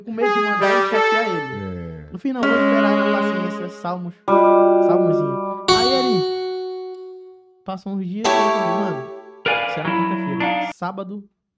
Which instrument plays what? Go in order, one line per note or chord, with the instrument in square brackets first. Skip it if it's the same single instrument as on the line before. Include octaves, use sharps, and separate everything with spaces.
[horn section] G#4
G3
A4
[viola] G#3 [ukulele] C#4
[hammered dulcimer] G3 [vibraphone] F4 F#4 D#5
[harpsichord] F#4
[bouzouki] A3 E4 G4 C#5
[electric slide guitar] A#4 B4 D5 F5 G#5
F#3 E4
D4 D#4 F5